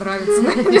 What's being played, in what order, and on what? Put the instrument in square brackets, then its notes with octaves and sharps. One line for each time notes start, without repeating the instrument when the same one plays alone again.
[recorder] G#4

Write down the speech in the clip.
нравиться, ну, я не